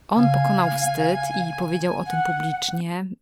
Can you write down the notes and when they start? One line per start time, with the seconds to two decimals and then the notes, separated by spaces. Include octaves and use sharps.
0.16 C#3 F5 G#5
2.06 F#5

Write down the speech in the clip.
On pokonał wstyd i powiedział o tym publicznie,